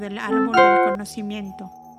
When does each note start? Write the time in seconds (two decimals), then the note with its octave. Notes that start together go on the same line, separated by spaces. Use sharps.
0.29 C4 A4
0.54 F4 C5 F#5 F6